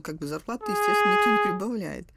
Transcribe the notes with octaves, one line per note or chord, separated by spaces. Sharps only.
G#4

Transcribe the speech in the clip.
как бы зарплаты, естественно, никто не прибавляет.